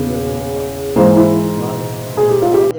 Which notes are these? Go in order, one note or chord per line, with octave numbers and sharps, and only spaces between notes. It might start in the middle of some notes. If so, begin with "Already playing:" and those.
Already playing: E2 C#3
G#2 E3 A#3 C5
E4
G#4
G4
F4
G4